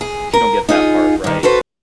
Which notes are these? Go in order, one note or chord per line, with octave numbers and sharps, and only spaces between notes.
G#4
A#4
D#4 F4 G#4
G2 D#3
F#4 A4 B4 C5